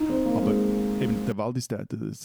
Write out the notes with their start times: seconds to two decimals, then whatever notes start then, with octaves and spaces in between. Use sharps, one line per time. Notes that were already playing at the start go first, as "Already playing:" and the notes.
Already playing: D#4
0.09 C4
0.25 A#3
0.42 G#3